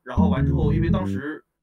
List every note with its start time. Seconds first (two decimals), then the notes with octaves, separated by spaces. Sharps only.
0.17 F2 F#3 A3
0.37 D#2 C#3
0.62 B1 G#2 D#3
0.87 F1 E3 G#3
1.00 G2